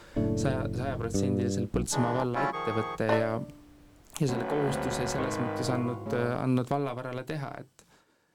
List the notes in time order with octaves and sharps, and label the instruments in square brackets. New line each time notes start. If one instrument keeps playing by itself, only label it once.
[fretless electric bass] F#1 A2 A3 D4
G2
B1
[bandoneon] C#3 E3 G#3 D4
F#3 G3 A3 C#4 E4 F4
D#3 F3 G#4 C#6
[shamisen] D4 D5 E5
[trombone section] G#1 F3 B4 [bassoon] F#3 [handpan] A3 C#4
[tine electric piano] D2 [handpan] G#3 C4
[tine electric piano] G#2 C6 C#6 [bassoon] D#3
[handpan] E4 F#4 F5
[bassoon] C#3 [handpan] A3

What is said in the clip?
saja, sajaprotsendiliselt Põltsamaa valla ettevõte ja ja selle kohustuse selles mõttes andnud, andnud vallavarale teha, et